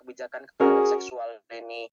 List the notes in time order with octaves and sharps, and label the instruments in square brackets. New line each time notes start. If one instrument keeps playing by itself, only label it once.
[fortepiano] C#4 F#4 A#4 [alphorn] G#4